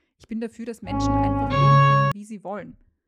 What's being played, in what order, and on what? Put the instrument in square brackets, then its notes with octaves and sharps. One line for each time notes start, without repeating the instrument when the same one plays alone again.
[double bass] G#1 C#4
[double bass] C#3 [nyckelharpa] C#5